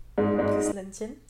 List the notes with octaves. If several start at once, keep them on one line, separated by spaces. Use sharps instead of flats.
G#2 G#3
G#2 G#3